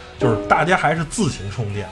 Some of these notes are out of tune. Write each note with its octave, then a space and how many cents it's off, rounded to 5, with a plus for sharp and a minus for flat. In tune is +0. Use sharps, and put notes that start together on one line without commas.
D#4 -35 G#4 -30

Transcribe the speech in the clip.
就是大家还是自行充电。